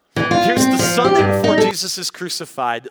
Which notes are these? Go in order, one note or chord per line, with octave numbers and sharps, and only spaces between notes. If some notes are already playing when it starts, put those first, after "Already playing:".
E3
F4
C4
F3
G4
G2
D#4
A4